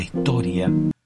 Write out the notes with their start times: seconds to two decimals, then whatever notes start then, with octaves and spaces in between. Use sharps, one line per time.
0.14 F3 C4 F4 A#4
0.67 D#3 F#3 A#3 D#4